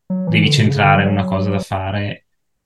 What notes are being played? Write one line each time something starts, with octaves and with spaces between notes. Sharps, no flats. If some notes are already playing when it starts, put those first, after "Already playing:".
F#3
E3
D3
B2
C#3
D3
F#3